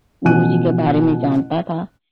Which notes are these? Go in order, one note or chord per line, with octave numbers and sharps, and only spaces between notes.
A1 B2 F3 G#5 F#6 D#7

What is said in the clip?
गुरु जी के बारे में जानता था।